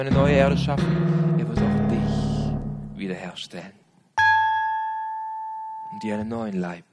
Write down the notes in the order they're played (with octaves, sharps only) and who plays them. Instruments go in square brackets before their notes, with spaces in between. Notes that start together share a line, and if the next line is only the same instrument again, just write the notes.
[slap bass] D2 C#3 F3 B3
D#3 F3 F#3
D1 G#3
[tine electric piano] A5 G#6